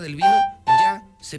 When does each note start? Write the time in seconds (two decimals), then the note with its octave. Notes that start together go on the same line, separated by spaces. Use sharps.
0.22 G5
0.68 A5